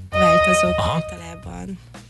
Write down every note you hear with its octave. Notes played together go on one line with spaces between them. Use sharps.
D#5